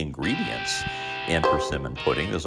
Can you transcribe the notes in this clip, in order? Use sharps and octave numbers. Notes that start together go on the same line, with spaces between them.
E4 G4
G4 C5
A#4 D#5